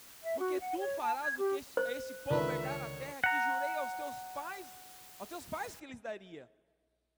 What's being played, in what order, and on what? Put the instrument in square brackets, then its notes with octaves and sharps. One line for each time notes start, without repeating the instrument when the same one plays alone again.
[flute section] E5
F#4
F#5
C#5
A5
G#6
G4
[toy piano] C5 [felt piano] F#6
[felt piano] C#2 D3 [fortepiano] D#3 [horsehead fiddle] B4 E5
[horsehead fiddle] C#5
[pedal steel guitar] F#5 A#5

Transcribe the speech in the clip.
porque tu farás o que este, este povo herdar a terra que jurei aos teus pais, aos teus pais que lhes daria.